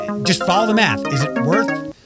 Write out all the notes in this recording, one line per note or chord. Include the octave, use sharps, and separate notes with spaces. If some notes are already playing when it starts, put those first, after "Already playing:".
Already playing: F4 D#5
G#3
F3
C4 F5
D#5
F4 F5
G#3
C#4
D#3 D#5
F5
C3 D#5
A#3 C#5
C#4 A#4
D#3 C#5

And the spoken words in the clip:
Just follow the math. Is it worth